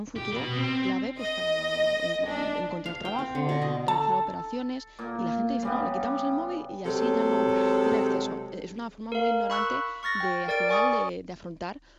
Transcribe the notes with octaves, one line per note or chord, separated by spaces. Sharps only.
G4
B2 B3
C4
D#5
D4
F5
G5
C4
D3
B2
D#5
A4 A5
A#2 A#3
C#3 G3 B3
C3 F#3 G#3 A4
A#4 F5
B5 C#6 E6 F#6
C#6 F6 A6 A#6
G5
A#4 D5 A6 D7
G#5 C#6 D#6